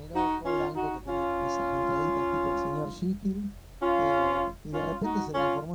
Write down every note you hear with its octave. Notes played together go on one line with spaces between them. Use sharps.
D#4 F#4
C#4 F4
D#4 F#4
C#4 F4
C#4 F4
C#4 F4
D#4 F#4
C#4 F4